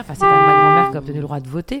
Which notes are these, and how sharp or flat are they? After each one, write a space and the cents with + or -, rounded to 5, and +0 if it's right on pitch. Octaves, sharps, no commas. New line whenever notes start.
G4 +20